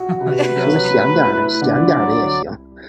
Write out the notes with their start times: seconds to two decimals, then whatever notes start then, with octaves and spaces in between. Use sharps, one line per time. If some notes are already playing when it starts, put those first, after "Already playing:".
Already playing: F#4
0.20 C3 B4
0.56 F#3
0.90 A3
1.27 E4
1.61 D3 D5
1.97 F#3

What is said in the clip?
说个咸点的，咸点的也行。